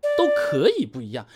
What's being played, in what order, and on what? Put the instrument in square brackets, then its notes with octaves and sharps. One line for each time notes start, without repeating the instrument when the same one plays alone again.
[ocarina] D5